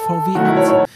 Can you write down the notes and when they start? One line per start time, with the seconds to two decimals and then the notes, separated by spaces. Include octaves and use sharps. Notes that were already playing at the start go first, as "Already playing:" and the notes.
Already playing: A4
0.35 D#3 F#3 A3 F#4
0.45 E4
0.57 C#5
0.68 C#5